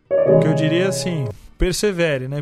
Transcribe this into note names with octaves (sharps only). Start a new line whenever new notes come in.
C#5
D5
C3 E3 G#3 C#5 D#5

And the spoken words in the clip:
o que eu diria assim, persevere, né?